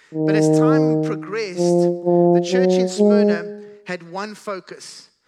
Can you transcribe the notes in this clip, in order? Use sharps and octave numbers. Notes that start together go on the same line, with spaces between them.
D#3
F3
F3
F#3
G#3